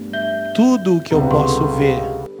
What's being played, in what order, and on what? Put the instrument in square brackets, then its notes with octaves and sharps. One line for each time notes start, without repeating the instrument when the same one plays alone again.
[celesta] E5 G6 G7
[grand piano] C#2 C3 [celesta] A#5
[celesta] F#5 C6 C#6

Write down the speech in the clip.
tudo o que eu posso ver